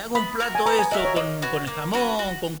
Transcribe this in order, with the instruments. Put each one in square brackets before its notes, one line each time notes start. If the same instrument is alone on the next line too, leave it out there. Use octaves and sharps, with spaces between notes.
[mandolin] B3 [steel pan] B5
[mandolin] F#4 A#4 E5
[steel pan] G#5
[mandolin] B3 [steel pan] A#5
[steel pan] G#5
[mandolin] F#4 A#4 E5 [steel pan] D#5
[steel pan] C#5
[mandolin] A#3 [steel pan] D#5
[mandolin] C#4 F#4 B4
A#3
C#4 F#4 B4
F#4